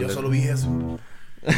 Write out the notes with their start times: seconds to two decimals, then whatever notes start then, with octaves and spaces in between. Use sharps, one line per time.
0.21 C3
0.64 E2